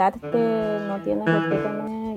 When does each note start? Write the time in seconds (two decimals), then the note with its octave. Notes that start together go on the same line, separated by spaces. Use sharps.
0.23 D3
0.32 E3
1.26 E3
1.51 D3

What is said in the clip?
arte no tiene por qué tener